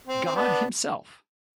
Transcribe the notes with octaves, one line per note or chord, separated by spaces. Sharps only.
C4
C4
B3 D4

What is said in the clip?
God Himself